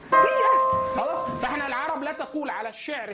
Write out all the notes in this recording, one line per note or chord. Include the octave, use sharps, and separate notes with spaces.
C5 D#5 E5 C6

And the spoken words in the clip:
ليه أهل خلاص؟ فإحنا العرب لا تقول على الشعر